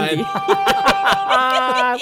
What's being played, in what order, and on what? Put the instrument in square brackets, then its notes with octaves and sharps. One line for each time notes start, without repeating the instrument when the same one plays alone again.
[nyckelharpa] G5 D6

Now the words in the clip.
Nein. die. Ah,